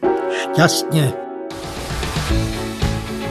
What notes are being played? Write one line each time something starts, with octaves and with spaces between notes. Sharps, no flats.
C#4 E4 F#4 G4 A#4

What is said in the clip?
Šťastně.